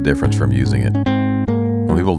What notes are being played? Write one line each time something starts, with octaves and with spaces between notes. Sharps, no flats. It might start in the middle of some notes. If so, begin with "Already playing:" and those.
Already playing: C#4
G#2
G#2
C#4
G#2 C4
G#2 A#3
F#3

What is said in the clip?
difference from using it. When people